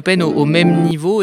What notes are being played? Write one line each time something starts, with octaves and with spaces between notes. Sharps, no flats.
E3 A3 D4
D3 F3 A3 C4 E4 G5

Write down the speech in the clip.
Pen au, même niveau.